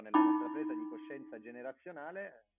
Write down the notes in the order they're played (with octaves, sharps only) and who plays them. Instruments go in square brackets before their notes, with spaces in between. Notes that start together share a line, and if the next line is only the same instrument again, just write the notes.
[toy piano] C#4 D#4 E4 G5 B5 D6